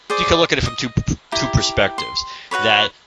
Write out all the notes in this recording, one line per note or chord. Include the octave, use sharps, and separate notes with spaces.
G#4 C5 D5
D#5
E4 G4 A#5
C6
F#4 B4 C#5 B5